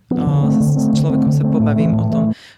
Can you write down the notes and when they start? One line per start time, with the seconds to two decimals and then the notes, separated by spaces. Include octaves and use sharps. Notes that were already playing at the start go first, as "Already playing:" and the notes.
0.10 F3 B3
0.27 D3
0.43 A3 C4
0.60 D3
0.76 A3 C4
0.93 D3
1.09 A3 C4
1.26 D3
1.43 A3 C4
1.59 A2
1.76 E3 A3
1.92 A2
2.10 E3 A3